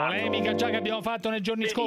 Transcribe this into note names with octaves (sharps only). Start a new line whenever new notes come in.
G2 A3 F4